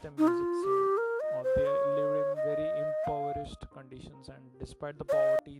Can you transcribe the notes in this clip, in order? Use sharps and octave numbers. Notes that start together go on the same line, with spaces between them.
D#4
F4
G4
A#4
D#5
C5
C#5
D#5
F5
C#5
D#5